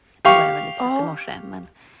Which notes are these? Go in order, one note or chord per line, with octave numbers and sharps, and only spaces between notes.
G4 F5 C#6